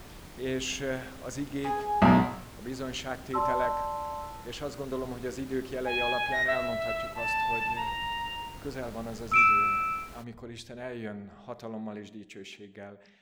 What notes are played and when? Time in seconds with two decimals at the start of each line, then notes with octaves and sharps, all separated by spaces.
1.64 G#4 B4 G#5
2.02 B1 D4
3.34 D5 A5 C6 E6
5.85 G#5
6.32 A#6
6.47 E5
7.15 A5
7.76 A#5
9.32 E6 D7 E7